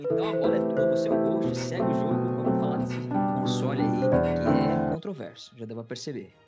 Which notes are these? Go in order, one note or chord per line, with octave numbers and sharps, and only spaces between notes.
B4
E3 A4
C5
A3 E4 G4 B4
E3 C5
A3 E4 G4
B2
F#3 A3 C4
B2
F#3 A3 C4
B2
G3 D4
B2
G3 D4
C5
E2 D5
D3 A3 C4 E4